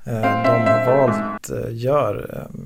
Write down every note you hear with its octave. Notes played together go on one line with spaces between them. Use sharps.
C4 F5
C4 E5
C4 E5
A3
G#2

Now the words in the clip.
de har valt gör